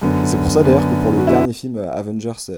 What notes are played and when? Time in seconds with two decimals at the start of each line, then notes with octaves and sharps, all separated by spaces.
0.01 F#2 D3 B3
0.64 F#2 D3 B3
1.18 F#4
1.27 D3 E4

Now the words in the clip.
Et c'est pour ça d'ailleurs que pour le dernier film Avengers